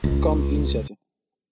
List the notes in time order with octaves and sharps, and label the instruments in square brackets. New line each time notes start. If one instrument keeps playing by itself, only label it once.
[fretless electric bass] C#2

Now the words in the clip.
kan inzetten.